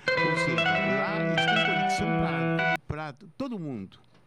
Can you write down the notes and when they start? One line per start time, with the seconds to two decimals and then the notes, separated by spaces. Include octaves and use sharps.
0.08 C5
0.17 E3 B4
0.37 C5
0.48 E3
0.58 E5
0.66 F#5
0.75 G3 E5
1.07 E3
1.37 E3 G5
1.48 F#5
1.56 E5
1.65 G3 F#5
1.98 E3
2.29 E3
2.59 E4 F#5